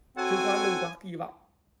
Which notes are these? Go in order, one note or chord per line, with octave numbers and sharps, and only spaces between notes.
C4 F#4 A4 C#5 F#5 G#5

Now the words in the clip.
chứng khoán đừng quá kỳ vọng.